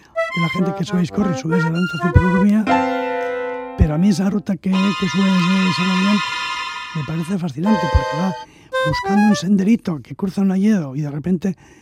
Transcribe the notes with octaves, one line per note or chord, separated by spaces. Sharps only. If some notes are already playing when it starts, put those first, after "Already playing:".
E5
C6
G3
G#3
G2
C4
A#4
F6
F4
B4
C4 B4 F5 A5
B5 C6 D#6 F6 A6
B4 C5 D#5 A5 G6
C5
B5
G4
G#5
D5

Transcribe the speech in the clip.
de la gente que sube Izcorri sube desde Danza Zuprurumía, pero a mí esa ruta que, que sube desde San Adrián me parece fascinante porque va buscando un senderito que cruza un alledo y de repente